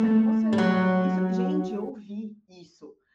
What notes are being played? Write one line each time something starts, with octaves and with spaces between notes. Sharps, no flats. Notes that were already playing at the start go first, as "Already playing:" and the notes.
Already playing: A3
G3
F#3